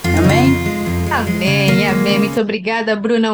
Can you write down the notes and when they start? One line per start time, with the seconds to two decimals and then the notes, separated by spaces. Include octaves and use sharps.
0.04 F2 F4
0.17 D#4
0.24 C#3
0.29 F4
0.45 F2
0.66 G#3
0.86 F2
1.06 G#3
1.27 G#3
1.47 C#3
1.68 D#2 A#3
1.88 G#3
2.09 C#3